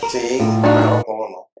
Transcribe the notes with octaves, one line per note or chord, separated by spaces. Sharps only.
A#4
A2 F4
D4 D#4 F#4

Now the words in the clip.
Sí, claro, cómo no.